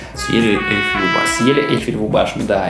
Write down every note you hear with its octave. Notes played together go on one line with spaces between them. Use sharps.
G#4
F#4
E4
E4